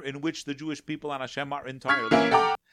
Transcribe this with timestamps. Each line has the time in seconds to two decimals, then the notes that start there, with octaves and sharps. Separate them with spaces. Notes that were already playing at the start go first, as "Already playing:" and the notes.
1.88 C#6 F6 G#6 B6
2.11 E3 A#3 C#4 E4
2.31 A4 F#5 G5 A#5 D6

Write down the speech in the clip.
in which the Jewish people and Hashem are entirely one.